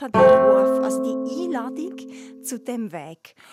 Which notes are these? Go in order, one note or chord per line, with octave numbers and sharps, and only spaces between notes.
A3 C4